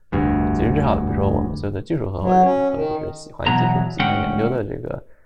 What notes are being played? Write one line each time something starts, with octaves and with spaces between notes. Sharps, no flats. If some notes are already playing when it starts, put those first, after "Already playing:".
F1 D2 G2
F#3
C#4
D#3
E2 B2 F#3 A#5
D2 G#3 C#4 F#5 G5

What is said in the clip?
啊，其实至少比如说我们所有的技术合伙人和就是喜欢技术、喜欢研究的这个。